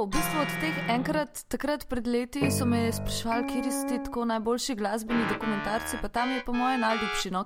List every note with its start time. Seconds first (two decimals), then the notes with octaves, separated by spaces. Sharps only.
0.13 E3 F#3 A#4 B4 C#5 F5 G#5 C6
2.41 G1 D#7
3.32 C#4 D7
5.09 A2 D#3 E3 G3 C4 D4
5.40 D3 A3
5.69 D#2 G#6
6.16 B4 C#5 G5 C6
6.53 A4 G#5
6.89 G#4 E5 F#5 D6 F6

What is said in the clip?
V bistvu od teh enkrat, takrat pred leti so me sprašvali, kje so ti tako najboljši glasbeni dokumentarci, pa tam je po moje najljubši, no?